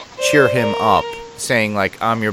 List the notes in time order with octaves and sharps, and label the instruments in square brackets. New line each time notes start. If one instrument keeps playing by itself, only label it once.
[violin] C5 [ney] D5
[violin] A#4